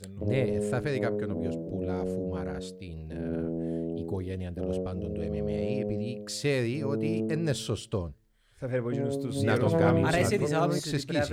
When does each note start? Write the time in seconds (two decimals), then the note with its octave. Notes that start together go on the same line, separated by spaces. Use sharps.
0.21 G#2
0.94 G#2
1.30 E2
1.67 F#2
3.11 E2
4.56 F#2
4.93 G#2
6.74 A2
8.92 C#3
9.29 C#3
9.65 E3
10.01 C#3
10.37 D3